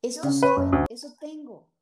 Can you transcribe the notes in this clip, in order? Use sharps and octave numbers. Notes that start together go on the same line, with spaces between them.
C#3
B4
F#1
D2